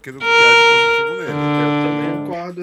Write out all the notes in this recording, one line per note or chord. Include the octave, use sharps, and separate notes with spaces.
A#4
D3